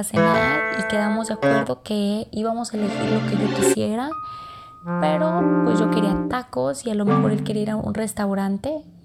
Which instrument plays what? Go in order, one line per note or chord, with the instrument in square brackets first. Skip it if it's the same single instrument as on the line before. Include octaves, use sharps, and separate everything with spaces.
[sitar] E3
A3
C#3
[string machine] C3 A3 D4 F5
C#4 F#4 G4 C5 A5
[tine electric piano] D#6
[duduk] F3
[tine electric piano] D4 D#4 G4
[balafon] D3 G3 B3 C4 D6